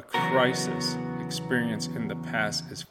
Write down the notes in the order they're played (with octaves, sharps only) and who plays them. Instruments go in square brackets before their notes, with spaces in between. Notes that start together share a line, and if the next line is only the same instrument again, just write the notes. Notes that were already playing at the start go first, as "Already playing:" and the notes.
[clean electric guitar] E2 C#3 F#3 B3 F#4 A#4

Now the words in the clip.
crisis experience in the past is